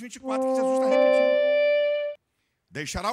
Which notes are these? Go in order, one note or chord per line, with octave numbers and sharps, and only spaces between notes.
C4
D5